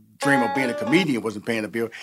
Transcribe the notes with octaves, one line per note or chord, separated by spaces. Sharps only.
C#4
D4
C#4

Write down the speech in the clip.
dream of being a comedian wasn't paying the bill.